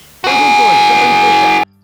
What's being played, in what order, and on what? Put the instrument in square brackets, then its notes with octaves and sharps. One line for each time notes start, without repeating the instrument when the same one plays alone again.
[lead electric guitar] F#4 G#4